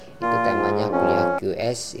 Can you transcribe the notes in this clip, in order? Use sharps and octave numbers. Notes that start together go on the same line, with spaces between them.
A#2 F4
G#2
F2 C#4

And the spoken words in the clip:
itu temanya kuliah QS